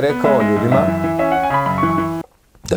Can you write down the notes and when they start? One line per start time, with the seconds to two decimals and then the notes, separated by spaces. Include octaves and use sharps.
0.09 B3
0.24 G#3 E5
0.40 G#3
0.56 G#2
0.72 F#2 E5
0.88 E3
1.04 E3
1.19 C#4 E5
1.32 C#4 F#5
1.43 G#5
1.50 C#3 B5
1.66 F#2 B5
1.78 C#6
1.83 E3
1.90 C#6
1.98 E3